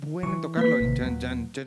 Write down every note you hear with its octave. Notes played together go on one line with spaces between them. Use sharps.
E3 C#6
A#3 B4 B6
A1 C3 D#3
D#2 A#2 F#3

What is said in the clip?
buen en tocarlo, el chan, chan, chan,